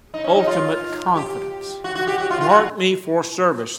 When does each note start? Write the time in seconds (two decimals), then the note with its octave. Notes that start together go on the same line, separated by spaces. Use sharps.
0.14 D#4
0.24 C#4
0.36 D#4
0.47 F4
1.16 G4
1.84 F#4
1.95 F#4
2.07 G4
2.18 F#4
2.31 F4
2.41 F4
2.49 F#4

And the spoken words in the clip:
ultimate confidence. Mark me for service.